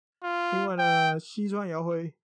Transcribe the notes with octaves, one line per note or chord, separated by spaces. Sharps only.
F4
G5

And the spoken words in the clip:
另外呢，西川遥辉。